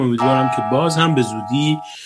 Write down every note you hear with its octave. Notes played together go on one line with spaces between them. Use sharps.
E5 F#5 G#5 A#5 D6 E6